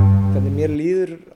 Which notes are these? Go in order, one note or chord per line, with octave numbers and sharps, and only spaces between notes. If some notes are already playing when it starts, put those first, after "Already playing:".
Already playing: G2